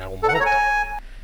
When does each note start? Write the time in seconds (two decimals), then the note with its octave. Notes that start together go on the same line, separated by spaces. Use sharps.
0.23 A4
0.29 F#5
0.34 A#5
0.40 C#5
0.46 G#5